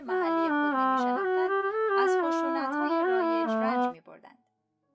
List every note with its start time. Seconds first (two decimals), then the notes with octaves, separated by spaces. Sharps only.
0.08 F#4
0.24 E4
0.50 D4
0.74 C4
0.99 B3
1.17 G4
1.23 F#4
1.48 G4
1.62 G4
1.73 A4
1.89 G4
2.06 F#4
2.23 E4
2.63 C4
2.72 D4
2.89 E4
3.05 F#4
3.22 E4
3.46 A3
3.72 B3